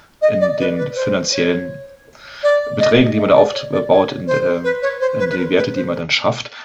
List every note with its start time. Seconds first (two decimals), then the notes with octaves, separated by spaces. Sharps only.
0.21 D#5
0.40 D5
0.59 B4
0.78 B4
0.96 C5
1.32 C#5
2.43 D5
2.79 D#5
3.16 E5
3.35 D5
3.53 C#5
3.72 D5
3.90 C#5
4.27 C5
4.64 B4
4.82 C#5
5.00 C5
5.19 B4
5.30 B4
5.38 A#4
5.56 B4
5.75 C5